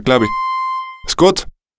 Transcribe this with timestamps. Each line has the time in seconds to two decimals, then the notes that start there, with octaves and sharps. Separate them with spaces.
0.19 C6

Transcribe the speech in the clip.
clave. Scott,